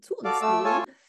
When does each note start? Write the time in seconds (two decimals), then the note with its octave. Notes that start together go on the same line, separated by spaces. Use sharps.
0.25 F#4 A4 D5 F5 D6
0.42 A3 E6
0.65 F4 A4 C#5 G#5 A5